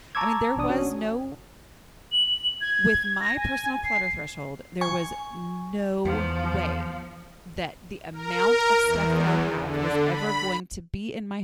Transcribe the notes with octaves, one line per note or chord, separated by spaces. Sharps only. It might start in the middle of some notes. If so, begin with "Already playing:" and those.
A5 A#5 C#6 D6 E6 G#6
A1 B2 D4 D#6
C#4 F#4
F#7
G#6
A#6
G#5
C7
G#5 C#6
E2 F3
A#4
E2
D3
B5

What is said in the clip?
I mean, there was no, with my personal clutter threshold, there was no way that the amount of stuff that I have was ever going to be in my